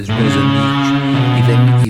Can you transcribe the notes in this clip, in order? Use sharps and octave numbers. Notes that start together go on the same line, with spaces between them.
A2
B2
C#3
B2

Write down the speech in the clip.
dos meus amigos e, da e